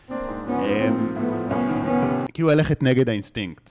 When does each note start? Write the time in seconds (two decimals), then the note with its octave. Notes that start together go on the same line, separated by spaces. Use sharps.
0.11 A#3 C4 D4
0.28 G#2
0.46 F3 B3 C#4
0.64 G#2
0.80 F3 A#3 C4
0.99 F3
1.15 A2 A3 B3
1.33 F3
1.50 C2 B3 C#4
1.68 D#3
1.84 D#3 B3 C#4
2.02 C3